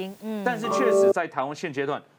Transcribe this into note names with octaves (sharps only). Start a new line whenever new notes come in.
G3 A3 G4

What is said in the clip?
嗯，但是确实在台湾现阶段